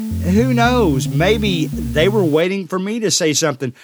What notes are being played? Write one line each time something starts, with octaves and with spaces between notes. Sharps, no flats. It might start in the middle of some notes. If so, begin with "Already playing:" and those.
Already playing: A3
F2
C3
D2 A#3
C4
D3 D4
C4
D2 D4
D3 C4
C2 A#3
C3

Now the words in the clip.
Who knows? Maybe they were waiting for me to say something.